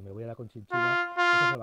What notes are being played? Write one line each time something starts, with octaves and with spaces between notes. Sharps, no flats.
F4
F4